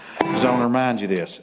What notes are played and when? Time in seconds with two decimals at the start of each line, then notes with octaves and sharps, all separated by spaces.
0.20 E4
0.25 G3
0.29 D3
0.33 C4
0.38 G#3